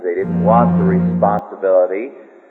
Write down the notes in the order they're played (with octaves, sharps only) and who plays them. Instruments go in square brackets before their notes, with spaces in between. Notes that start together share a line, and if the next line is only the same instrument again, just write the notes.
[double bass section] F#2 D#3 F3 A#3